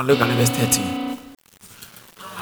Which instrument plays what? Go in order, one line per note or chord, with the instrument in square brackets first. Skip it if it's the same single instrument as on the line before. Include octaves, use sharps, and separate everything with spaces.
[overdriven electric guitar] B3 C#4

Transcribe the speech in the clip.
look at verse 13.